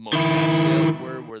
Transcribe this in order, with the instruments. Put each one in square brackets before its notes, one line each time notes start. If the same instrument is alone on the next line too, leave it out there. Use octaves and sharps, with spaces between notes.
[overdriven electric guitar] D#3 E4